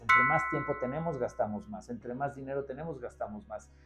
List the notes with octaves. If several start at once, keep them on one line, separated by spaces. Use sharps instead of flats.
C6 E6 F#6 B6 C#7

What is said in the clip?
Entre más tiempo tenemos, gastamos más. Entre más dinero tenemos, gastamos más.